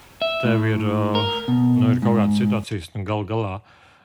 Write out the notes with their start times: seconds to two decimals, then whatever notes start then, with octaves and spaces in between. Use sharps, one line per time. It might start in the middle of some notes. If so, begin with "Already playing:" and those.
0.22 E5
0.45 A2
1.15 A#4
1.48 B2
2.02 G#2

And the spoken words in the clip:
Tev ir, nu, ir kaut kādas situācijas, nu, gal galā Uh,